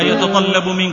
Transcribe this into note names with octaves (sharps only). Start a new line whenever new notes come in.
D3
A3
C#4
G3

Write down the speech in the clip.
يتطلب من